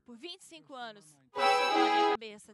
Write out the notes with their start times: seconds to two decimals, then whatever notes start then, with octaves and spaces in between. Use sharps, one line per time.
1.36 G#4 B4 C#5 G5 E6
1.71 E4 G#4 G5